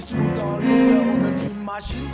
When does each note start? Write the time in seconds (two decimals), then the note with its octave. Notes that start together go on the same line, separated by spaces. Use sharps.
0.11 F2 D3 F3 A3 B3
0.60 A#3 C4
1.11 F#2 C#3 E3